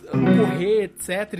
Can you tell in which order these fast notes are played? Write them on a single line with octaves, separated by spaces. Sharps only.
C3 E3 B3 F#3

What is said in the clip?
correr, etc.